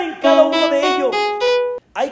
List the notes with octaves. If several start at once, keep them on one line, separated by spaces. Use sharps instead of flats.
C#4
E4
F#4
G#4
B4